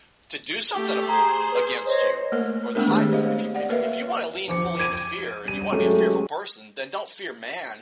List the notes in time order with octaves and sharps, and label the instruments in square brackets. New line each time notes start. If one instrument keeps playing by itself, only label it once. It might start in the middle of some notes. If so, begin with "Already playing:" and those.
[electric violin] A3 G4
[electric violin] G#4 C5 [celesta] A#5
[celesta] B4
[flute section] C5 C#5 D#5
[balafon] A3 A#3 A#4
G#3 A3 B3 C4 D4 A#4
D#3 A3 G4 G#4 C#5
G4 C5 D#5 F5
D5 F#5
A#3 A#4 B4 C#5 E5 F5
[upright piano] F3 D6 C#7
D6 G#6 D7 D#7
G3 D#7
F#3 G#3 A3 C#4 G4